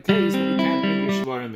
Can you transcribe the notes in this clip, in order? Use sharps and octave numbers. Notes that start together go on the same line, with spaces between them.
G3
C4
E4
G3
G3